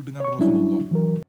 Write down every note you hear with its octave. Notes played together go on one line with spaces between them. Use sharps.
C#5 C#6
F#3 G3 C#4 D4 E4
E3 F#3 A#4